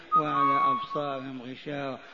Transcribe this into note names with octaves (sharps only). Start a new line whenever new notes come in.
D#6
C#6